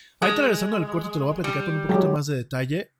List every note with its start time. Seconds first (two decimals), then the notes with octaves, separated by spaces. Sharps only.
0.22 G#3
1.44 G3
1.89 F#3 G#3 G4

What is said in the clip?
Ahí regresando al corte te lo voy a platicar con un poquito más de detalle.